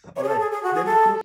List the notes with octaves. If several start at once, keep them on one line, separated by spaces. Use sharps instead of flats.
C#5
G#4
A4
G#4
G#4
F#4
G#4
A4